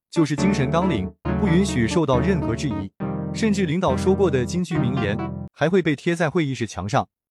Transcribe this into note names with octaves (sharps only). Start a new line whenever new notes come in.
D4
D#2 C#3 F#3 A3 D4
D4 E4
D#2 C#3 F#3 A3 D#4 F4
D4 E4
D#4
D4
D#2 C#3 F#3 A3 D#4
D#4
D#4
F2 C3 D#3 G3
F2 C3 D#3 G3
F#4
F2 C3 D#3 G3 D#4 F4
F4 G4
E4 F#4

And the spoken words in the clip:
就是精神纲领，不允许受到任何质疑，甚至领导说过的金句名言还会被贴在会议室墙上。